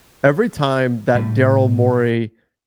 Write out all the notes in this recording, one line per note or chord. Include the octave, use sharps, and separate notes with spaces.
A2 G3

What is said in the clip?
every time that Daryl Morey